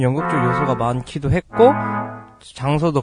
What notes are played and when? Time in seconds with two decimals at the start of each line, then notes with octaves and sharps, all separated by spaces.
0.17 F3 B3 F#4 A4
1.51 A2 G#3 B3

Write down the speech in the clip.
연극적 요소가 많기도 했고, 장소도